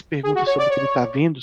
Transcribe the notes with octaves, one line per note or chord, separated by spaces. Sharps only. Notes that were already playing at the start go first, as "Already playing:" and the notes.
G#4
F#4
C#5
D5
C#5